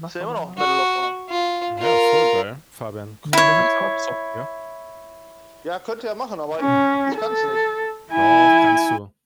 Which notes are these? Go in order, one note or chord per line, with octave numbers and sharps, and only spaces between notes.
F#4
F4
F4 A#4
E4 C#5
C#4
A4
E4 G#5